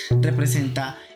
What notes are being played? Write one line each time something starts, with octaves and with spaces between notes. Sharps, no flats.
B2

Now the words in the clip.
representa